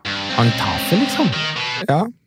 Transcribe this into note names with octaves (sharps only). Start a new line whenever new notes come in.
G2
C#2 C4
D#3
B2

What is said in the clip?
Han- Getafe, liksom. Ja.